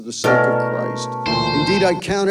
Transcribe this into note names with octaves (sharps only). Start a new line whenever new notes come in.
B2 A3 C#4 E4 A#4 D5
D2 A#2 E3 C5